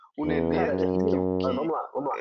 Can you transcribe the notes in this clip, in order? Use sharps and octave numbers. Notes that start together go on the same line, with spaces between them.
E2
F#2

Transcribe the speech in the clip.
O Nenê. Cara, que, que, que, vamos lá, vamos lá.